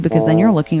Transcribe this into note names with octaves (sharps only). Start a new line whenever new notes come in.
A2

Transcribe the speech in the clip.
because then you're looking